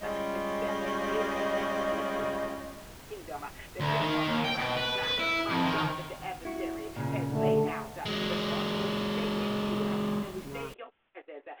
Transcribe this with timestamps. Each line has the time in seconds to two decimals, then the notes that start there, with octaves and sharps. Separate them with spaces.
0.02 G3 G#3 C#4 F4 D#5
3.80 D2
4.00 D#3
4.27 D#2
4.45 G5
4.59 B2
4.77 B4
5.03 B4
5.19 E4
5.49 F2
5.65 D#3
6.45 E4 F#4
6.96 A#2 C#3
7.32 D3 A3
8.06 F#3 G#3